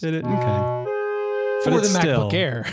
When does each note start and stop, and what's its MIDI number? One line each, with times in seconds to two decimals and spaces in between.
0.22 0.80 47
0.85 2.08 68
0.85 2.08 72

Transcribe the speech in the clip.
did it okay? for the MacBook still- Air.